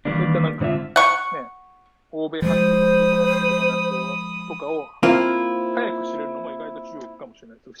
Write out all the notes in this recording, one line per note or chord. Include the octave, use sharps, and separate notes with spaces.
D#3 E3 G3 A#3 D4
G#2 D3 C4 F4 E5
F#5 C#6
F3 G#3 C5 B5 D#6
A#3 C4 E4 F4